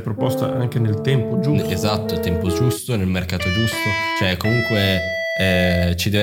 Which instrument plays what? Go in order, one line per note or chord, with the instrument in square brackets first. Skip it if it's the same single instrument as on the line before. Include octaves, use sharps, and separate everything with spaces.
[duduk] D3 [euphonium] C4
[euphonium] A3
[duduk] D#3
A#4
[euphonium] E4 [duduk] G#4
[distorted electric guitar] D5
E4
E5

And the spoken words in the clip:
proposta anche nel tempo giusto. Esatto, tempo giusto, nel mercato giusto, cioè comunque eh, ci deve